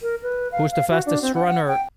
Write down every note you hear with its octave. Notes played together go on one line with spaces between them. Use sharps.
A#4
B4
F5
F5
F#4
D4
C4
F#5
F#5
G5